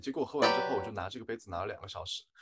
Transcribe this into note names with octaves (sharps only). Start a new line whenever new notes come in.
F#3 C4 G4 B4 D5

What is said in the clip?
结果喝完之后，我就拿这个杯子拿了两个小时，